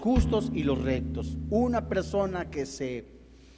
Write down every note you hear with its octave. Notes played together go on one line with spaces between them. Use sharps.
D#2 C4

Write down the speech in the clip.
justos y los rectos. Una persona que se,